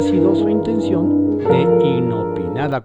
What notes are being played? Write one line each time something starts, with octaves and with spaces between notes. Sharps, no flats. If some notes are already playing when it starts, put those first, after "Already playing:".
Already playing: G2 A#4
E3
G#3
E3
G2
G2
G#3
A4
F3 A#4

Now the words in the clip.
sido su intención de inopinada